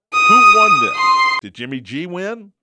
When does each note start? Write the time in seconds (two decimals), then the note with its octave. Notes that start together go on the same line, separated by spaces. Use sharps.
0.14 D#6
0.95 C6